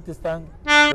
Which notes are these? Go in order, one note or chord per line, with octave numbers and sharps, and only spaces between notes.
D4